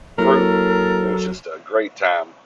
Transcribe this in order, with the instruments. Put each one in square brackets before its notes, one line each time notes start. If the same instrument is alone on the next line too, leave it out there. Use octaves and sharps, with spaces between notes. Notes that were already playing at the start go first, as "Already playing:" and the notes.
[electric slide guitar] F#3 [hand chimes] A#3 E4 F6 [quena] A4 [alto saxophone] A#4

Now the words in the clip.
fruit. It was just a great time.